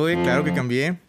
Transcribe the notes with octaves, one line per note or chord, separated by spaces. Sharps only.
F2 F3